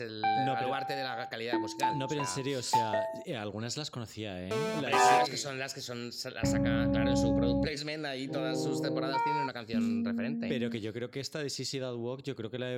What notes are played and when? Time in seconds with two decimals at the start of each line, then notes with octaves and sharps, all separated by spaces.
0.24 G5
1.53 E4
1.83 A5
2.20 B5
2.73 A5
2.93 E5
4.51 A3
4.92 B3 D#4 G4 G#5 A5
6.43 C2 A2 C#3 C#4
8.27 C3 D#3
9.13 A#4
9.74 A#3